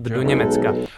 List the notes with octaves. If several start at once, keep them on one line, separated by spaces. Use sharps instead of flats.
B1 G#3 D#4 A4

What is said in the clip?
do Německa.